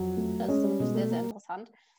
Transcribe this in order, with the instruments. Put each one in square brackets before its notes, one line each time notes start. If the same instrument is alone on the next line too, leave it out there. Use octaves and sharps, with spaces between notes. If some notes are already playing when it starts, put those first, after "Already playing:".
Already playing: [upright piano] F2 [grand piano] F#3
[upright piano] A3
[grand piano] G#3 [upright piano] C#4
[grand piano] G3
[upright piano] B2 [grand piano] G#3
[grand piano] A3
A#3